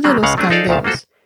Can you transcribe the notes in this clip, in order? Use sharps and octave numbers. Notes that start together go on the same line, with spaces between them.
D#3 F#3 G3 A#3 C4
C#2 C#3 G#3 F5 F#5
F#3 A3 C4 D4 G4 G#4
D#4 G#4 A4 C5 D5 F5
D2 A#2 D#3 F5 A5
A#3 F4 F#4 A4 C5